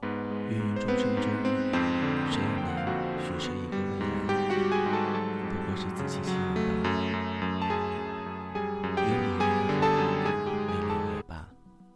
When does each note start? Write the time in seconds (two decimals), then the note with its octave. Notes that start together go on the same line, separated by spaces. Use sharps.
0.02 G#2 B3 B4
0.31 G#3
0.60 G#2
0.76 C5
0.88 B3 C4 B4
1.17 G#2
1.45 C4
1.73 F2 C4 C5
2.02 D3
2.31 A#3
2.58 F2 G5
2.68 F#5
2.77 F5
2.87 F2 F#4 F#5
3.15 D3
3.44 B3
3.72 G3
4.01 G#2
4.29 G3 G4 G5
4.50 F#4 F#5
4.57 G3
4.72 G#4 G#5
4.86 G#2
4.93 A4 A5
5.14 F#3 A4 A5
5.43 F2
5.71 F#3
5.99 C#3
6.27 F#3
6.56 A3
6.84 F#2
7.13 F#2
7.42 F#2
7.62 A5
7.70 F#2 G#4 G#5
7.98 F#2
8.26 F#2
8.55 G3 G#4 G#5
8.83 F#2
8.97 G4 G5
9.12 B3
9.40 G3 G#4 G#5
9.69 D3
9.82 A4 A5
9.97 F#2
10.25 G#2 G#4 G#5
10.46 G4 G5
10.53 G#3
10.69 G#4 G#5
10.83 G#2
10.90 A4 A5